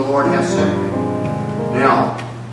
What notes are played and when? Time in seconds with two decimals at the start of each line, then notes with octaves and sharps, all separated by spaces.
0.25 F3 G#3
0.47 G3
0.58 G2
0.69 G3
0.92 G#3 C4
1.25 D3
1.58 A#3
1.92 C3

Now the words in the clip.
Lord hath sent me. Now,